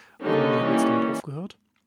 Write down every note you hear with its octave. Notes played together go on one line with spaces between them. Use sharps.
D3 G3 A#3 C#4 D#4
E3 G3 A#3 C#4